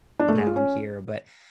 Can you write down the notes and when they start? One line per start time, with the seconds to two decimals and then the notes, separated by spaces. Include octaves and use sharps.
0.19 D4
0.29 A3
0.38 G#3
0.47 F4
0.56 C#4